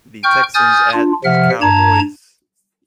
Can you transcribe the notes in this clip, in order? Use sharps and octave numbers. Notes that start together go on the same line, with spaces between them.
G5 C#6 F6 G6
G#5 D#6 F6 G6 A6
D4 F4
C3 F3 E5 F#5 F6
G2 A5 A#5 G#6